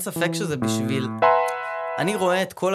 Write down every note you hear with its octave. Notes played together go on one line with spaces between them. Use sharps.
E3
A2
B4 E5 F#5 G#5 A#5 C6